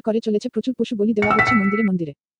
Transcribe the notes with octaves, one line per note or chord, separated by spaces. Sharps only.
C#7
E6
B6
C#7